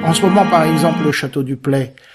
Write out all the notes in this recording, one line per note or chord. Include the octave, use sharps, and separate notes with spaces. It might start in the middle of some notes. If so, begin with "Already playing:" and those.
Already playing: G#2 F3 A#3
G#5